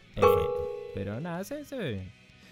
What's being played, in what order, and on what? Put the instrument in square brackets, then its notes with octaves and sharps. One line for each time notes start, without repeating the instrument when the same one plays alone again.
[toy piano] G#4 A#4 B4 G#5 C#6